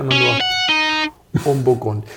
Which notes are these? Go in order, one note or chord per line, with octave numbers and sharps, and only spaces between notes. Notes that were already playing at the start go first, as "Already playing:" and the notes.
C#4
F#5
D#4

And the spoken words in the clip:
immer nur um Burgund.